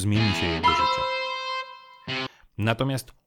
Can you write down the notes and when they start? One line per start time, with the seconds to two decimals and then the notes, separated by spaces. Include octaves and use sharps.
0.16 E2 G#4
0.64 F4 B5 E6
0.79 C5
2.08 C3